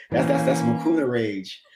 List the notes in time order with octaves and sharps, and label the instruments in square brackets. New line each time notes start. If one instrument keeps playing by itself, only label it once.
[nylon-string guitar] E3 [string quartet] A#3 C#4